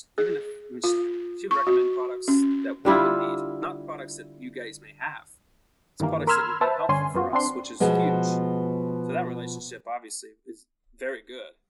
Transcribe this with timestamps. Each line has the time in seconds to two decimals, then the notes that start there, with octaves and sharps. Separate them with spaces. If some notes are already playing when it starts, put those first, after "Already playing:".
0.18 G#4
0.84 F4
1.51 C#6
1.67 F#4
2.28 C#4
2.85 D3 G3 E4 F4
6.00 G2 D#3 E3 A#3
6.27 A#4 B5 C6 E6 F6 G#6
6.61 B4 C5 E5 A5
6.89 G2 D3 C#4 G#5 C6
7.14 F#2 B3 F4 F#4
7.33 C4 D4 C6
7.80 B2 F3 G#3 B3